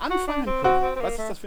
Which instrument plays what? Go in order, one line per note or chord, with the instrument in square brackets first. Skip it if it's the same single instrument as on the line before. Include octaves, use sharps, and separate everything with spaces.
[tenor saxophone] F#4
D4
C4
[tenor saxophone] C4 [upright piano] F#4
[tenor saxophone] C4
C4
A#3
A3